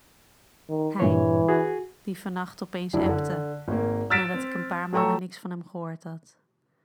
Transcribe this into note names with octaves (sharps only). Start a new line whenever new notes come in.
D#3
G2 A#2 E3 C#5
F#4 G#4
F1 F#2 D4 E4
D3
G#1 A#3
E6 F6 A6 B6 D7 E7
C4
F#3 A3 G5 A#5 C#6 E6